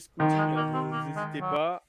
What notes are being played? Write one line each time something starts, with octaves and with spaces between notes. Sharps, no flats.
D#3 F3
G#3
A#3
C4
A#3
G#3
F#3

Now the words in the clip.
scouting, hein, vous n'hésitez pas.